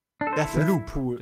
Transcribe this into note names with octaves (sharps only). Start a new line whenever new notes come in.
D4
A4
C5
A4
E4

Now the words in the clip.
Deathloop. Cool.